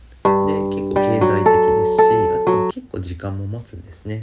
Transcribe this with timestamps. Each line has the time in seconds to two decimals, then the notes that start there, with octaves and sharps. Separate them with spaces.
0.25 G2
0.96 G3
1.21 F#3
1.46 A4
1.98 A4
2.47 F#3